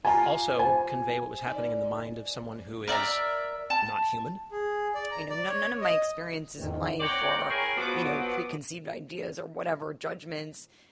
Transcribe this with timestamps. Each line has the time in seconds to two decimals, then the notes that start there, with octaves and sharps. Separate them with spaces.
0.05 F4 G4 G#5 A#5
0.57 C5 G#5
1.47 D#4 D5
2.88 A#4 D5 E5 A#5
3.70 A5
4.51 G#4
4.95 D5
5.11 A#5
5.30 D5
5.49 C#5
5.81 D#5
6.58 E2 G#2 D#3
7.00 C4 C#5 D5 F#5 G5 A#5
7.50 E4 G#4 A#4
7.77 F3 F#3 B3 F#4 D6 D#6